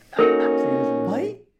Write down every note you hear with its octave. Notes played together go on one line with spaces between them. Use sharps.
A#3 C#4 D#4 F#4 A4 A#4